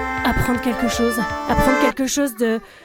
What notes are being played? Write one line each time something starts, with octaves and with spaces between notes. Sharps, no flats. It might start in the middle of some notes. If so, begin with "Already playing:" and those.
Already playing: C4 A4 C5
D5
F5
D5
A3 D4 A4
D5
C5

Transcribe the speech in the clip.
apprendre quelque chose, apprendre quelque chose de